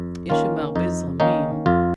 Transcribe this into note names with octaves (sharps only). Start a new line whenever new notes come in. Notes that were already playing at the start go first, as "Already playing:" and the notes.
Already playing: F2
D#3 A#3 C#4 F4
F2 D#4
D#3 A#3 C#4 D#4
F2 F4